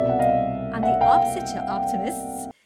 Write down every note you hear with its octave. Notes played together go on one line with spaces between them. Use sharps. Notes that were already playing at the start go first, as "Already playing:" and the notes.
Already playing: C2 B2 G3 D5 E5
F#5
D#5 F5
E5 F#5
F5 G5